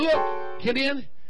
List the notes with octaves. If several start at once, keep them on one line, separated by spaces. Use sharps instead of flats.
F#4 G#4 A4 C#5 G5 C6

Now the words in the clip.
Look, Gideon,